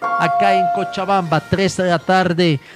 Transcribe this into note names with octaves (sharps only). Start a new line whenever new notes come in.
F5 C#6